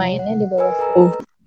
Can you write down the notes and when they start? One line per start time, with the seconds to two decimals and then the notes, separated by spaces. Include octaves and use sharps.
0.19 F#5
0.58 A#4 B4 D#5 G#5 E6
0.79 A4 B4 D#5 A#5 E6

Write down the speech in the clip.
Mainnya di bawah selimut.